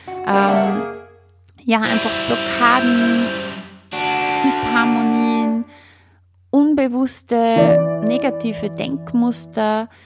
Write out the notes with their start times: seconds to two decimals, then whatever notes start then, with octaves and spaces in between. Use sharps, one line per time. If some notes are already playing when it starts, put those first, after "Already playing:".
0.08 F#4
0.32 G3 G#3 A#3 D4 G4
0.48 A3 A#3 C#5 E5 F#5 G5
0.63 A#3 G#4
1.84 F#2 G3 E4 C5
3.93 D4 F#4
7.56 E3 D5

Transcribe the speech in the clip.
ähm, ja, einfach Blockaden, Disharmonien, unbewusste negative Denkmuster